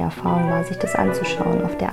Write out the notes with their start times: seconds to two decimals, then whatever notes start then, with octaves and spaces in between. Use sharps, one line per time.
0.16 B2
0.26 B5
0.32 B2 G5
0.46 C#5
0.77 D5
0.86 E5
0.96 D5
1.00 B2
1.07 C#3 B4
1.22 E3 B4
1.36 D4 A#4
1.48 E4
1.57 D4
1.68 D4